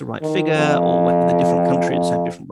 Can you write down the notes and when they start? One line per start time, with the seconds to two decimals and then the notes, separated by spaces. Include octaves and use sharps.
0.22 D#3
0.55 F2
1.90 F2